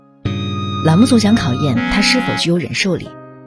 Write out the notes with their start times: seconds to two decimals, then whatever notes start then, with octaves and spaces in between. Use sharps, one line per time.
0.25 G2 A#2 C#3 D#6
1.75 F#3 B3 C#4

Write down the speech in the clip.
栏目组想考验他是否具有忍受力，